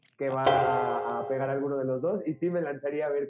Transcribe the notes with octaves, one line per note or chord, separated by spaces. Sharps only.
G4 G#4 C5 F5 G5